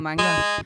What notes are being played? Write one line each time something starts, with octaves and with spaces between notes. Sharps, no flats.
G#3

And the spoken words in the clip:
mange, der